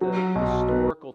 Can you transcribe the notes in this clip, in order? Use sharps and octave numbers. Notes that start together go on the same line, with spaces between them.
F#3
B1
B3